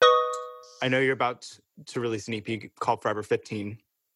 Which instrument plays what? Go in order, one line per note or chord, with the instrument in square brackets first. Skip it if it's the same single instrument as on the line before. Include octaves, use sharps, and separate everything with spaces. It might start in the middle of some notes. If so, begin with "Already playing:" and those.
[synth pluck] B4 D#5 C#6 D#6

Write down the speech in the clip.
I know you're about to release an EP called Forever 15.